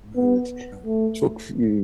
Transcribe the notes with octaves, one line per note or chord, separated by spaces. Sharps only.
B3
A3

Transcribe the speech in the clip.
Evet. Çok e,